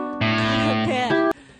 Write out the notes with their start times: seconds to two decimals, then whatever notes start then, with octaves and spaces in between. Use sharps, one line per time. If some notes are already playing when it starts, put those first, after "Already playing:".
Already playing: B3 D4 F#4
0.21 A2
1.10 E4 G4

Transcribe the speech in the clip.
空手。